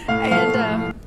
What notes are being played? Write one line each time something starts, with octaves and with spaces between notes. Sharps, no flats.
A2 F5
F3 A3 F5
A2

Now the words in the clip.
and um,